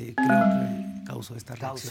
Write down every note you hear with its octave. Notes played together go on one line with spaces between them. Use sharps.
C4
G#3
G3